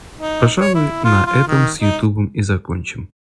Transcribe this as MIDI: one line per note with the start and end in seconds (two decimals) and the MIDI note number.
0.18 0.50 63
0.60 0.73 73
0.75 1.01 64
1.05 1.22 65
1.27 1.46 65
1.48 1.70 51
1.81 1.97 63